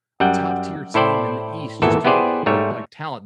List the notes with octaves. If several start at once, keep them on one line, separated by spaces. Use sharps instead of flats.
F#2 G3 F#5 G5
A2 E4 A4 C5 D5 G5
G#1 E2 A#2 E3 A4 E5
B3 E4 G4 G#4 C5 D5
G#2 G3 A3 C#5